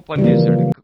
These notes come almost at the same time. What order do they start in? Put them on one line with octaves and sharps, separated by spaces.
C#3 G3 E3 A#3 F3